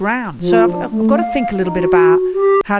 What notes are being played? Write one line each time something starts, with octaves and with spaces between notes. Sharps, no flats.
F3
D4
A3
F5
D#4
F#4
G4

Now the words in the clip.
round. So I've, I've got to think a little bit about how